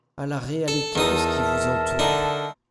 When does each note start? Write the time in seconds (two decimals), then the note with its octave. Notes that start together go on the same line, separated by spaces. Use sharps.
0.68 A4
0.95 E2 D#4 A#4 E5 A5 D#6
1.99 D3 D#4